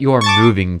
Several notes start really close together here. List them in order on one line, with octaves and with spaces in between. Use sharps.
C#6 A6 A5 D6